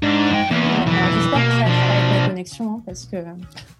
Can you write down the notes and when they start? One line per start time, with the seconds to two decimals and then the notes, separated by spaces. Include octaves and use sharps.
0.03 G#2 D4
0.30 F2 G5
0.51 E2 A#3 B3
0.86 B1 F2 E3
1.35 B2 A#3
1.66 F3 D4